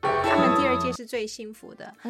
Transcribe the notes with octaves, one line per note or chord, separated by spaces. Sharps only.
F1 G4 G#4 B4 E5 C#6
E4 A4 C#5 A5
F2 B4 D#6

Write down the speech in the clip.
他们第二届是最幸福的，